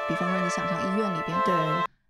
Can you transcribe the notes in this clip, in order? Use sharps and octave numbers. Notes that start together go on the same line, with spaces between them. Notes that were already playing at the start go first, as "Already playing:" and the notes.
Already playing: F4 A4 D5 E5
C5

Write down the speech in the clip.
比方说，你想象医院里边，对，